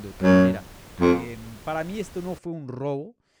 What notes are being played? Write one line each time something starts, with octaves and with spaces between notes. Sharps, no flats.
F#2
F2